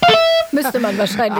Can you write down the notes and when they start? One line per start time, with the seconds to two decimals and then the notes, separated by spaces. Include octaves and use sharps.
0.03 F5
0.08 A4
0.14 E5